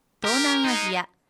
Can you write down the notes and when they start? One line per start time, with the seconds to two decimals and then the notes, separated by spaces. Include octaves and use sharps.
0.24 G4 A#4
0.64 G#3 D#4